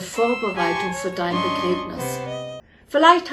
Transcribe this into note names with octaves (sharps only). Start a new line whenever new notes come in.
C6 E6
G4 G#5 A5 C6 C#6
C#5
G2 C#4 D4 D#5 C6 C#6
C3 B3 C5
D#5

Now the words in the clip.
Vorbereitung für dein Begräbnis. Vielleicht